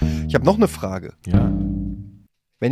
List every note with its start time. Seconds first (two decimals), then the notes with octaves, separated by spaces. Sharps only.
0.02 D#2
1.34 A1 G2